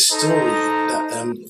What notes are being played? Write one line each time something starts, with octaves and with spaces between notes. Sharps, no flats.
D#4 A4 C5 D#5 A#5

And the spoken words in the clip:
story that um,